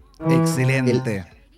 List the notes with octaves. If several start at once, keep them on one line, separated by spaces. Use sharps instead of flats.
E3
C3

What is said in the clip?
Excelente.